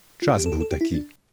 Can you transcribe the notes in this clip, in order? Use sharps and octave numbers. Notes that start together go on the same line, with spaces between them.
F4
G4
A4
G4
A4
G4
E4
D4